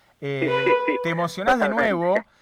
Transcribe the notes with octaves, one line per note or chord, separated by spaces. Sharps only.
B4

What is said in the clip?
eh, te emocionás de nuevo